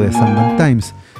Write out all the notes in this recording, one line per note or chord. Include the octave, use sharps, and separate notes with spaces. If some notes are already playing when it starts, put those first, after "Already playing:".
Already playing: A#2
A#3 G#5
G5
A#3 G#5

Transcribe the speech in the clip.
The Sundance Times,